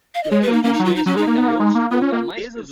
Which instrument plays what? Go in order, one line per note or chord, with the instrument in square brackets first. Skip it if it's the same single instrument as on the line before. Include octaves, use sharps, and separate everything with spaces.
[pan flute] F5
D#5
[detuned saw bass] G#3 [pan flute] C#5
[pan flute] B4
[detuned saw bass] A#3
[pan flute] D#4
[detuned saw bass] A#3 [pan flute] C#4
[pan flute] D#4
[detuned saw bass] F#3
[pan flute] F4
D#4
[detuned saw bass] F#3 [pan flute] C#4
[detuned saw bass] G#3 [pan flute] D#4
[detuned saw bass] A#3
B3
A#3
G#3
A#3
[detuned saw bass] B3 [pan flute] F4
[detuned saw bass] C#4
A#3